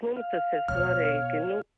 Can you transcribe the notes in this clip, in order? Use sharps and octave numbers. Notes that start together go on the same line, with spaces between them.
F5
B2 C#5 F6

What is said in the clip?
mums tas ir svarīgi? Nu,